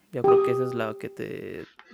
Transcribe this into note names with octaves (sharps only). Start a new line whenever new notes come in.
G4 D#6